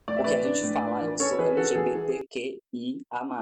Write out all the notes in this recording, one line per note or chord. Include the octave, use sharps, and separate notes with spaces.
A2 D5
E5
E3 B4 D5
D4
A2
D4
E3
C#4 A4 C#5
E3 G#4 B4
E3 F#4 A4
A4
E3 G#4
E3